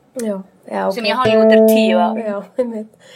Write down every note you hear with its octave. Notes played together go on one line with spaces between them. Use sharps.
A3